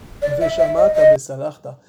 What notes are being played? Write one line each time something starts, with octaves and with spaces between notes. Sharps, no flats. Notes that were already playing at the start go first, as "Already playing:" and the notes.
D5
E5
E5
D#5
D#5